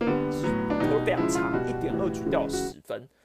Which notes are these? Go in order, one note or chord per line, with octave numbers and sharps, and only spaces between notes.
A#3
D3 G3 B3
A2 F#3 B3
D4
B2 G3 D#4
C#3 F3 G#3 E4
F4
B2 G3 F#4
A2 E3 G3
C#3 E3 G#3
F#4